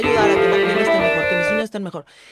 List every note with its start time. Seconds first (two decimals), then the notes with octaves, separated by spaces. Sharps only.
0.04 D3 A4
0.14 A4
0.19 E3 G4
0.36 F3 A4
0.52 G3
0.63 F3
0.75 A3
0.87 E4
0.99 D4 A#4
1.23 C5
1.47 D5